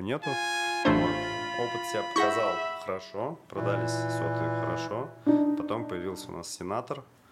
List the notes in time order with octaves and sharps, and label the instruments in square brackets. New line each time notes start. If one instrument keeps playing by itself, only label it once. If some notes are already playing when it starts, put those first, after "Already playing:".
[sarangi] F4 [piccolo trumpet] G#5
[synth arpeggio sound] A1 A3 C5 [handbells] D4 [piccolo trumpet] B5
[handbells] E4 G#4 F#5 [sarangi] E5 [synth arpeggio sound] C#6 G6 A#6
[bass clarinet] A#2 [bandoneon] E3
[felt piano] D4 D#4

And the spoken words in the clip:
нету. Вот. Опыт себя показал хорошо, продались соты хорошо. Потом появился у нас сенатор.